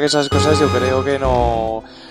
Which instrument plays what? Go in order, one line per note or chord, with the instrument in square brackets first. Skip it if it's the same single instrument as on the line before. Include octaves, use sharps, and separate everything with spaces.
[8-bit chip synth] F#6
F#2 G#4 D#6
B1